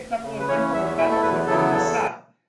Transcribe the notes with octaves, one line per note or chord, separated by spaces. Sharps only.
C#3
B4
E3 C#4 C#5
E2 E5
B2 A3 E4 E5
A4
E2 B4
C#3 F#3 B3 E4 A4
E2 A4